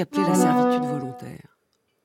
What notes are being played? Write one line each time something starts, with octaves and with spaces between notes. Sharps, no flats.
D4
F#3
B3